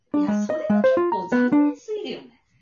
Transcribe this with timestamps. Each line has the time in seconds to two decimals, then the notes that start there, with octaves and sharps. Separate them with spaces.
0.14 D4
0.28 G#3
0.50 D#5
0.70 G#3
0.84 C5
0.97 F4
1.12 A#5
1.32 B3
1.52 D4